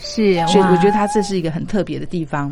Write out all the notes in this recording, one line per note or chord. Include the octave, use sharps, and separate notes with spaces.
G#5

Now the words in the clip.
是，哇所以我觉得它这是一个很特别的地方。